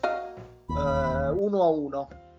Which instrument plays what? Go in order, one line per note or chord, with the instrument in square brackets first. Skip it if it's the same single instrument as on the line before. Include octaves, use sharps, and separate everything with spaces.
[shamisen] F#4 D#5 F5
[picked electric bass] E1 D#2 [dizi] B5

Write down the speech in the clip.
Eh, uno a uno.